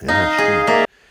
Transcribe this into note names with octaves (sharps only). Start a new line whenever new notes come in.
D#4 D#5 F5
G#4
A#3 D5 E5